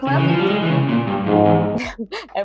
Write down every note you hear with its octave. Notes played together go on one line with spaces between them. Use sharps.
C#3
E3
F3
G3
G#3
E3
C#3
A#2
G2
F2 G#2
E2